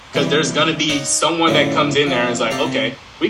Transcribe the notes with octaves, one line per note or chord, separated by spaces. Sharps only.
C3 E3 G3
D#4 C#5 F#5
F#2 A2 D3 E4 F4
C3 F3
C3 G4 A4 F5 A#5
C3